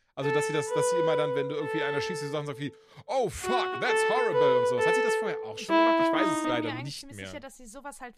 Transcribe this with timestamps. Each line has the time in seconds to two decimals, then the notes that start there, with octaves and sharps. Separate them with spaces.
0.24 A4
0.69 B4
1.60 A4
3.43 F#4
3.87 A4
4.33 B4
4.78 A4
5.70 E4
6.15 D#4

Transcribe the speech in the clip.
Also, dass sie das, dass sie immer dann, wenn du irgendwie einer schießt, die Sachen sagt wie, oh fuck, that's horrible und sowas. Hat sie das vorher auch schon gemacht? Ich weiß es Ich bin leider mir eigentlich nicht ziemlich sicher, dass sie sowas halt,